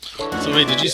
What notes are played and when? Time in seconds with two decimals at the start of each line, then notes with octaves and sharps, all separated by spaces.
0.19 D3 E3 A4 C#5
0.32 A3 C#4 D#4 F#4 F#5
0.52 C5 D5 A5
0.68 B3 E5 G#5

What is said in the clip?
So wait, did you yeah.